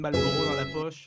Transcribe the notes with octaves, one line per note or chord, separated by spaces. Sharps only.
C2 F#2 C#4 G#4 B4 E5